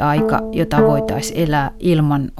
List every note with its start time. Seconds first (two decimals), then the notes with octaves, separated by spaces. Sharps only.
0.17 A3
0.77 A3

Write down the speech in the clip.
aika, jota voitaisiin elää ilman